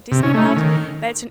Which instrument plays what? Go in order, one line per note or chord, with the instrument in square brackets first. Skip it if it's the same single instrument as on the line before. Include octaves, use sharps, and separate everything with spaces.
[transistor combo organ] C3
C#4
A3
C#4
D#3